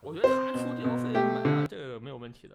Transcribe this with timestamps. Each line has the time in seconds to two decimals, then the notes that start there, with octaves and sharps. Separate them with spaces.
0.24 C4 C5
0.54 B2
0.84 B2
1.14 A3 G4
1.45 D3